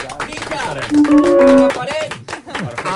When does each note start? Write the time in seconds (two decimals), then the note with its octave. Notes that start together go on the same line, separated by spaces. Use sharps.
0.90 D4
1.08 D4 C#5 D5
1.22 F4
1.39 C4 B4